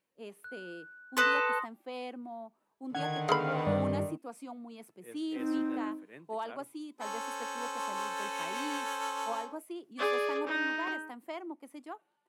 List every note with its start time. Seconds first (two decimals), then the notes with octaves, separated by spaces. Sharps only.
0.44 F#6
1.17 A4 B4 C6 D#6 A#6
2.95 D3 D#3 F#5 G#6
3.29 G#3 A3 F5 B5
3.66 G2 D5
5.34 C4 D#4
7.01 C#4 A4 C5
9.98 G#4 D5
10.46 D#4